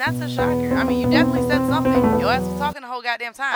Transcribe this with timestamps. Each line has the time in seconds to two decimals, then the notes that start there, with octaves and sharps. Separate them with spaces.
0.06 B2
0.39 E2 B3
0.71 E2 C4
0.88 B3
1.04 B2 B3
1.12 D#4
1.20 C4
1.36 E2 B3
1.53 C4
1.68 B2 C4
1.85 C4
1.95 B3
2.01 E2 A3
2.13 B3
2.33 F#3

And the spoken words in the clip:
that's a shocker. I mean, you definitely said something. Your ass was talking the whole goddamn time.